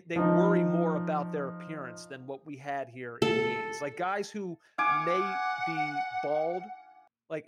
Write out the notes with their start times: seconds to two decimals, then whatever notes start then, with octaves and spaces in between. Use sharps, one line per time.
0.16 F3 D#4
3.22 A4
4.78 F5 F#5 G#5 D6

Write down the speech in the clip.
they worry more about their appearance than what we had here in the 80s. Like guys who may be bald like